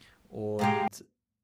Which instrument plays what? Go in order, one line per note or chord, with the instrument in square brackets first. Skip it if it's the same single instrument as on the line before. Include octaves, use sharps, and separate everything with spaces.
[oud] A2 G#3 G4 [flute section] F5 G5 A#5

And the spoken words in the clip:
Und